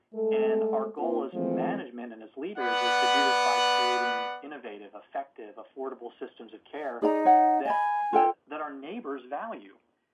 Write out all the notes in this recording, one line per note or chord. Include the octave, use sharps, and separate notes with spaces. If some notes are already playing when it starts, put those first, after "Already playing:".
G#3 A3 A4
A#3 C4 F4
E3 F3 G#3 A3 C4
B3 B4 D5 F#5
D#4 G#4 D5 A#5
C#5 F#5
D#5 G#5 B5
F4 A4 G5